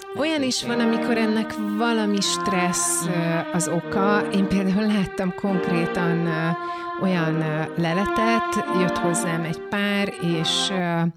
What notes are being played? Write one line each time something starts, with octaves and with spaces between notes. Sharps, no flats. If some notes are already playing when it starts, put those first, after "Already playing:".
Already playing: G4
D#3 G3 A#3 D#4
D#4
F3 C4 F4
D#4
D#3 A#3 D4 D#4
G4
F3 A#3 D4 G4
F4
D#3 G3 C4 D#4
F4
G3 A#3 D4 F4
G4
F3 C4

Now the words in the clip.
Olyan is van, amikor ennek valami stressz uh-huh. az oka. Én például láttam konkrétan olyan leletet, jött hozzám egy pár, és